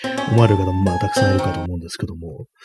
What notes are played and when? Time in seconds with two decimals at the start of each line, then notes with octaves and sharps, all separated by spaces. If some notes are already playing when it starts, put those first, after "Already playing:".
0.04 C4
0.18 C#4
0.38 A5
0.86 G#5
1.16 C4
1.39 D#3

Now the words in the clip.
思われる方もまあたくさんいるかと思うんですけども、